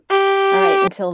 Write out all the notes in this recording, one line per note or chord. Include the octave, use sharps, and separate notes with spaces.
G4